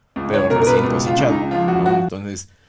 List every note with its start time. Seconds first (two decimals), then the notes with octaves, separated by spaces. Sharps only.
0.16 C#2
0.34 C#5
0.50 B2 A#4
0.62 A#4
0.67 B4
0.83 C#2
1.06 F4
1.18 C#2
1.29 D#4
1.51 F3 F4
1.68 F#4
1.85 F3 F#4